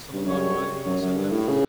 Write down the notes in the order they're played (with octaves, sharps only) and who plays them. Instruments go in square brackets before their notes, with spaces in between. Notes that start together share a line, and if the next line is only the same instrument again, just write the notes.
[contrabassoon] G2
[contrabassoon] F#2 [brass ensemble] C#3 G3 C#4 G4 C#5
[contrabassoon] F#2
F#2
G2
A2
C#3